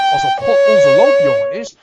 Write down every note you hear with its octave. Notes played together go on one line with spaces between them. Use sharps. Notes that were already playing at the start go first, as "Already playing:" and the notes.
Already playing: G5
C#5